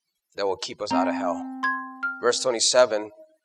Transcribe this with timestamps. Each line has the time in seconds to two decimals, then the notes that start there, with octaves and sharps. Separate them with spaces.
0.91 C4 G#5 A#5
1.63 C6 G#6
2.03 F6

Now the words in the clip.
that will keep us out of hell. Verse 27